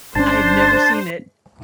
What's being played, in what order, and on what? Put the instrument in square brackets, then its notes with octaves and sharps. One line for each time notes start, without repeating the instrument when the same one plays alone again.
[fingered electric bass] G1 A#2 C#4 [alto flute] D4 [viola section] C5 [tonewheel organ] A5